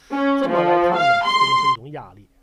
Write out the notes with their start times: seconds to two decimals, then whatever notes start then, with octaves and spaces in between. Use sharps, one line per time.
0.12 C#4
0.48 F3
0.97 F5
1.25 C6